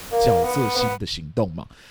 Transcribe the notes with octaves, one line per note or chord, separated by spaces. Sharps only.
A#3
B3
B3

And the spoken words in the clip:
角色新的行动嘛。